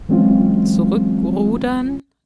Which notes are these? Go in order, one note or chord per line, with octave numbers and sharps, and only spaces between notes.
E3 F#3 G#3 C4 C#4 F4